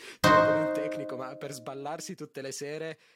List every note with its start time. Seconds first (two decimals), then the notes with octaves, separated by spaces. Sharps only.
0.24 D#4 F#4 C5